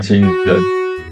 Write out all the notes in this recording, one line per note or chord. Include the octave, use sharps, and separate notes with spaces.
F#4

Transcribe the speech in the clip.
年轻人，